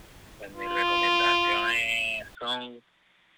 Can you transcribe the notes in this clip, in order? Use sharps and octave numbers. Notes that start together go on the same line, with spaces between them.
F4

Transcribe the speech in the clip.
Pues mis recomendaciones son